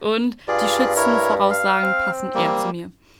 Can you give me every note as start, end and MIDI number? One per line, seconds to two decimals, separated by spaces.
0.48 1.76 43
0.48 0.93 65
0.48 0.93 68
0.48 0.93 74
0.96 1.34 64
0.96 1.34 70
0.96 1.34 73
1.50 2.11 77
1.83 2.65 60
2.35 2.70 55
2.35 2.70 58